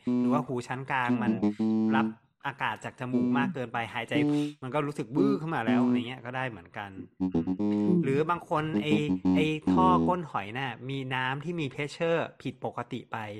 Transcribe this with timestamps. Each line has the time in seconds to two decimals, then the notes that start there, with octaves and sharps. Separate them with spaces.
0.07 B2
1.08 B2
1.26 A2
1.42 G#2
1.59 A2
3.13 B2
4.14 D3
5.17 C#3
5.67 B2
7.20 F#2
7.34 E2
7.46 F#2
7.59 G#2
8.73 G#2
8.90 G#2
9.08 F#2
9.25 F#2
9.67 F#2
9.76 E2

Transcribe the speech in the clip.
หรือว่าหูชั้นกลางมันรับอากาศจากจมูกมากเกินไปหายใจมันก็รู้สึกบื้อขึ้นมาแล้วอะไรเงี้ยก็ได้เหมือนกันอืมๆมหรือบางคนไอไอ ท่อก้นหอยน่ะมีน้ำที่มี pressure ผิดปกติไป